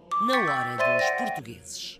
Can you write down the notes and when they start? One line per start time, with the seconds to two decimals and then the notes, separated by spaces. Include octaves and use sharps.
0.12 D6
0.33 G5 C#6 G6 A6 B6 C#7
0.48 C#6 E6
0.78 C5 D5 E5 C6 A6 D#7
0.99 F#5 G5 A#6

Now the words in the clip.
na hora dos portugueses.